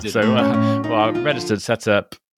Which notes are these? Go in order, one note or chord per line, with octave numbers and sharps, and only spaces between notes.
A2 A3
F#3 C#4
A2 C#4
F#3
D2 D#4
D3 F3
D2 F4
D3 F3